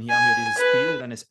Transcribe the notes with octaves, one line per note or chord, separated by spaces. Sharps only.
G#5
B4